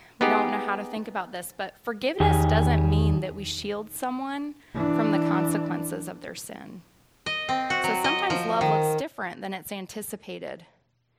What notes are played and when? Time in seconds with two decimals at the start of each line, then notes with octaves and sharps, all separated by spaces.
0.21 B3 D#4 G4 G#4
2.20 E2 D#3 G4 G#4
4.74 E3 D4
7.26 D#5
7.49 C4
7.70 F#4
7.84 F#3
8.04 D#5
8.30 F3
8.61 D#3